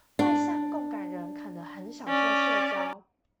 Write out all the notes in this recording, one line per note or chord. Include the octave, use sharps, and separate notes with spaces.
D4
C#4 D5